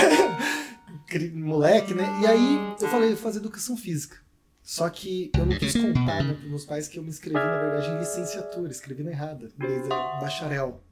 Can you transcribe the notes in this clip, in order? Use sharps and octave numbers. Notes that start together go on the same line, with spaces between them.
A#4 F#5
G3
D4
G#3
D3
C#2
G2
C#3
A#3
B2
G2
C#3
G#4 D5 E5 F6 G#6
D4 F#4 G4 C5
E5 F#5 C6 C#6 D#6